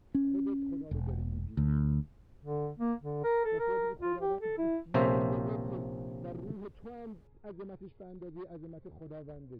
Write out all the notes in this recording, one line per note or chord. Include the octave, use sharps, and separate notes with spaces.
C#4
E1
D2
D3
A#3
D3
A#4
A4
A#4
F4
G4
A4
E4
A#1 C3 A#3 C#4 C5 E5